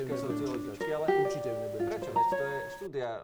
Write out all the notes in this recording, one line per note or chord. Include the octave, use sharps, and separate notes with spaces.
C#4
D4
A#4
G4
D5
F4
C5
A#5
C#5